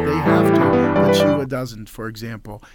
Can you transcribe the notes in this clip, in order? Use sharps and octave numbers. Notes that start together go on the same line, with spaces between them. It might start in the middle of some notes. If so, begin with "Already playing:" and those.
Already playing: E2 A4
A2 E3 G3
G4
E4
G2 E3 G3 D4
B3
D4
G2 E3 G3 D5
B4
D5